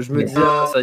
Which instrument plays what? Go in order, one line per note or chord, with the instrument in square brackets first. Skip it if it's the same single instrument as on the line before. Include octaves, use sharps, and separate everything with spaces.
[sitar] D3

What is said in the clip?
je, me disais, ah, bah, ça